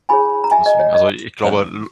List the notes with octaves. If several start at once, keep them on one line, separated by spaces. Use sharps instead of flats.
E4 G#4 C#5 G#5 B5
A#5
E5 G#5
D#5
C#5
D#5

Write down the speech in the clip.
Deswegen, also ich glaube, ja.